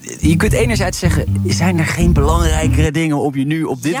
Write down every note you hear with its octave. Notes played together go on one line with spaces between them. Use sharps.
E2 G2
F#1 C2 B2
D1 G2 D#3
G2
D1 A1 D2 A3
D#2 A#2 C4 D4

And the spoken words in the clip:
je kunt enerzijds zeggen... zijn er geen belangrijkere dingen om je nu op dit Ja.